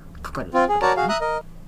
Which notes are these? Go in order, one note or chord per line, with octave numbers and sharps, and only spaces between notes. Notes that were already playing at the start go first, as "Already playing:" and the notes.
C4 F4
G#4
F#4 A#4 C#5 D5 A5 A#5
F#4 G#4 F5
E5 A#5 D#6 F#6
A#4 D#5